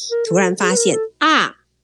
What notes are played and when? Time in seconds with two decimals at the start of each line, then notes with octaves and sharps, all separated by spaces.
0.11 A#4
0.27 A4
0.60 G#4
0.70 B4
0.77 A#4
0.93 A4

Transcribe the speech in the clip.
突然发现啊，